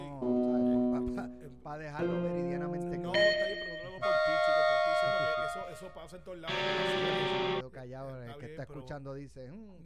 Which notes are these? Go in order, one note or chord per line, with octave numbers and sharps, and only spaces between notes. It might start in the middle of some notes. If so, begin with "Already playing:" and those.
B2
F3 C5
D#5
D#5 F5 C#6
F#3 G3